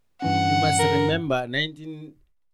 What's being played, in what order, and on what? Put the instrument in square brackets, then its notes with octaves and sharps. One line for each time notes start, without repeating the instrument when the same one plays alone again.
[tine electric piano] G2 E3 C#4 [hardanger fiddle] F#5
[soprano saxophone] A#4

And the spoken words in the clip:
You must remember 19